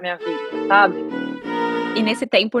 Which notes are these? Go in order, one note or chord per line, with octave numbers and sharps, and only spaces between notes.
A4 B4
D#2 A4
D#1 B4
A#1 B3 A#4